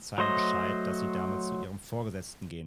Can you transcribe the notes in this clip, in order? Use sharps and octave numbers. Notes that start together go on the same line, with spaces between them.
F#3 A3 C5 D#5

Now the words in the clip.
Zeilen Bescheid, dass sie damit zu ihrem Vorgesetzten gehen